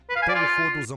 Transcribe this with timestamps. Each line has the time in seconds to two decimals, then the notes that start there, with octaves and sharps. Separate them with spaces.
0.10 B4
0.16 F5
0.22 G#5
0.29 D5
0.35 F4